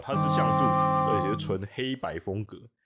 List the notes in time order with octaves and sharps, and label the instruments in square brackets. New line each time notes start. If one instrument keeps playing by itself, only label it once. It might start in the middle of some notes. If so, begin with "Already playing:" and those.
[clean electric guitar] G2 D#3 [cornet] C4 [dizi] D6